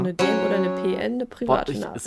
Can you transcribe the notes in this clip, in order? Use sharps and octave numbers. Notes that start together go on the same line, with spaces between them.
F#3 C#4